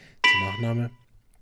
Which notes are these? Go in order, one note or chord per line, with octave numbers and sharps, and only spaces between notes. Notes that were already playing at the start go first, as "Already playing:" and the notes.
B5 B6 D7 F#7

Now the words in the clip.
ist der Nachname.